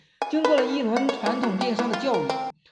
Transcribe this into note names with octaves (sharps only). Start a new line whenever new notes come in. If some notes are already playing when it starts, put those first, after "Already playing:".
G#5
B4
D#3
F#5
C#5
E3
F#3
G4
E3
F4
A#4
C4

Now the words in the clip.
经过了一轮传统电商的教育，